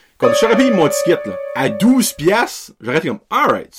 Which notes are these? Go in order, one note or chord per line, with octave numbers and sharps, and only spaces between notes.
C#5 D5 D#6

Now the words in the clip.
Comme si j'aurais payé mon ticket, là, à 12 piastres, j'aurais été comme, alright, tu